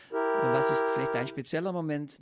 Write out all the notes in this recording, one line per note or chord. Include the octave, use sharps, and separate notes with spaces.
E4 G4 A#4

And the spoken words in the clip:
Was ist vielleicht dein spezieller Moment?